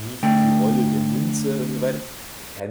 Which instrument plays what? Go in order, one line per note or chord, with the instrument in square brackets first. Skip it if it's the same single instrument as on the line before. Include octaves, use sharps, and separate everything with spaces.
[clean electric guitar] D3 A3 G5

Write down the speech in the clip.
nicht die Rolle der Münze und so weiter. Ich hatte